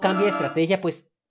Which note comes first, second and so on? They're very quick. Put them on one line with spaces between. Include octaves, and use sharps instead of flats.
D4 E4 F5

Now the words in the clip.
cambia de estrategia, pues